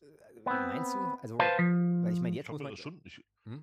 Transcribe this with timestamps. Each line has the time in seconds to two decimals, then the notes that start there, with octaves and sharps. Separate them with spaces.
0.46 B3 C4
1.39 B4 C5 F5 A5
1.59 F3